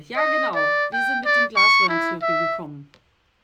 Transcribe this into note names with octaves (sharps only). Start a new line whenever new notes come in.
D#5
D5
G5
D5
C#6
E4
E5